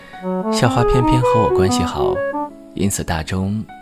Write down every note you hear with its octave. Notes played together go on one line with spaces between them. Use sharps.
F#3
A3
C4
G#4
D#4
B4
F#4
B3
F#4
C#5
D4